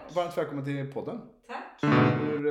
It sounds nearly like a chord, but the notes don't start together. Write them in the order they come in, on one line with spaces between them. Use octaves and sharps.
D3 A3 B2 G#2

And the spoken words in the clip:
Var- Varmt välkommen till podden. Tack! Hur,